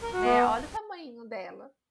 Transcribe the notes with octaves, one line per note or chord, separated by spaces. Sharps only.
A#4
F#4
B3